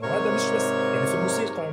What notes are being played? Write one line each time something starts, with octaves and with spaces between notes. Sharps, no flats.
G#2 C3 A#4 C#5 C#6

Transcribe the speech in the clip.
وهذا مش بس يعني في الموسيقى